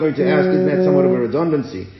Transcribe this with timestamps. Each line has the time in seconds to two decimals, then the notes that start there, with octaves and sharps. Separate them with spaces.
0.20 F#3
0.72 F#3